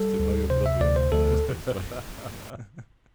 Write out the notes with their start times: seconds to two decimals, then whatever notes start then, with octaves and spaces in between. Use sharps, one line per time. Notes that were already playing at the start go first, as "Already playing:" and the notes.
Already playing: G3 A4
0.20 D2
0.50 C3 C5
0.66 E5
0.81 D2 D5
0.96 C5
1.12 D2 A4